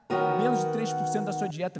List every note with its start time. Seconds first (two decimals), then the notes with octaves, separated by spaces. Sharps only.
0.10 D#3 F#3 B3 F#4 A#4